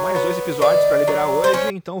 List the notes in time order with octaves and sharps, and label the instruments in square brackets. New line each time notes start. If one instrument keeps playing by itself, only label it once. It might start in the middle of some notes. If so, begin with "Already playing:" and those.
Already playing: [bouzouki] F#3 C#5
B3
D#3 D5
F#3
C5
C#4 C#5